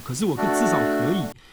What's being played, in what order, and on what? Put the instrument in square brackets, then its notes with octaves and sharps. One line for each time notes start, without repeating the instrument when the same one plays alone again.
[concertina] A3 D4 F#4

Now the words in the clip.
可是我可至少可以